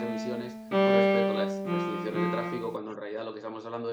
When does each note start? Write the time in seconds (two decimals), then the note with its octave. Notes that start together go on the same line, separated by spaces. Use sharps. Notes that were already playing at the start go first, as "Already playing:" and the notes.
Already playing: A3
0.71 G3
1.66 F3
2.12 F3